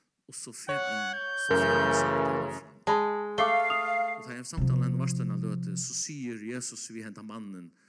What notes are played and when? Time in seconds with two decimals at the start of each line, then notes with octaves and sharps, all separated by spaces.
0.69 C#5 F#5
1.14 G6
1.51 F#2 C#3 E3 A3 A#4
2.87 G#3 A5 B5
3.38 A3 F5 D6 C7 G7
3.70 D#6 F7
4.57 C3 F3